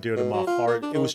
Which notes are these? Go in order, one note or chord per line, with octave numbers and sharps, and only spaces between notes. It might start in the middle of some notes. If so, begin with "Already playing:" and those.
B2
F#3
F4
A#3
D4
D#3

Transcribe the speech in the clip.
dear to my heart. It was